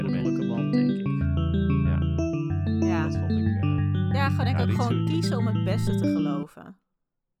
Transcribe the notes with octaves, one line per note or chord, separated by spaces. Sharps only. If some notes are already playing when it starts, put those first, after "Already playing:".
Already playing: D3 G3
B3
E4
G3
D3
B3
G3
C#3
E2
E3
G3
C#3
E2
E3
E4
D3
F#2
A3
E4
D3
F#2
A3
G2
D3
G2
F#3
G2
D3
G2
F#3
A2
E3
A2
G3
A2
E3
A2
G3
D4
E3